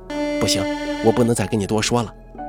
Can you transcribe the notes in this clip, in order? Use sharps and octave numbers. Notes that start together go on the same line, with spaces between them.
D4